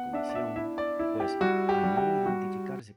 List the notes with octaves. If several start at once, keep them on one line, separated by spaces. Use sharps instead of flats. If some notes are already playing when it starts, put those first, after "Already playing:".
Already playing: B3 F#5
D4 E5
D5
E5
E4 E5
D5
E4
G4
G3 F#4
G4
G3
G4
G3 F#4